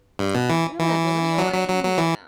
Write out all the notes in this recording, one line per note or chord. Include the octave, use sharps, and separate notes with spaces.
G2
B2
E3
E3
F#3
F#3
F#3
F#3
E3